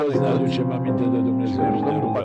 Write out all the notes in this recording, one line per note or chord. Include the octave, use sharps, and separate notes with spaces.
C#3 F3 C4
C3 G3 C4
G#2 D#3 G#3 C#4 G5
G#5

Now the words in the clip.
noi toți ne toți. aducem aminte de Dumnezeu. și ne și rugăm, după